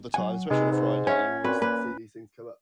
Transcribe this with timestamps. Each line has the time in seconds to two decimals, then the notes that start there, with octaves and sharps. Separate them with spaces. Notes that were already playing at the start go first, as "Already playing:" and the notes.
0.14 F#3 F#5 G#5
0.50 C3 G#3 D#4 B4
0.72 G#2
1.07 C#4 E5 F#5 G#5 G#6
1.44 A#2 C4 F#4 B4
1.62 A#3 B4